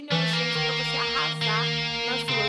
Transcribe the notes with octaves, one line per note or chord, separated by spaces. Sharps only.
E3 A3
A#3
D#3
A#3
C#3 C4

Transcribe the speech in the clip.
e neurociência para você arrasar na sua